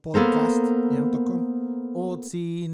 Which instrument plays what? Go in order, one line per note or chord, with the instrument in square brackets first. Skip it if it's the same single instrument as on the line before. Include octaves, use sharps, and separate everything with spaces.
[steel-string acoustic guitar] A#3 B3 A4 A#4 C5